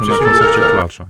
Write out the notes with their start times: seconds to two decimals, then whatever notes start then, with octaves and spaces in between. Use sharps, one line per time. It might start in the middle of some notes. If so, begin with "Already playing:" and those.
Already playing: D6
0.10 A#4
0.19 G#4
0.25 A4
0.41 A#4 F6
0.62 F6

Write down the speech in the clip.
dzień na wcześniej był- koncercie tak. Klacza.